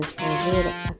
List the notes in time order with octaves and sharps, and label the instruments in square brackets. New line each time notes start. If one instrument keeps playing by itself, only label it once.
[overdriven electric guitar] F#3 [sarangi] F4
[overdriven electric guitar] F#3
G3
F3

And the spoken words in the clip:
estrangeira, a